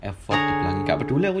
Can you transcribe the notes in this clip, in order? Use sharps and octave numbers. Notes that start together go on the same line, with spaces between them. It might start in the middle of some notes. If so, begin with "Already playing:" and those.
D3 G#4 C#5 A#5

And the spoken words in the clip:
effort di belakang. Gak peduli aku